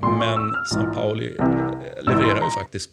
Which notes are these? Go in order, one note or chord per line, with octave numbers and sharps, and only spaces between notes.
A#1 A#2 C6
C#6
E6
F6
A#1 G#2 E3
C2 C3 E3
A#1 G#2 E3 E6
C6
A#5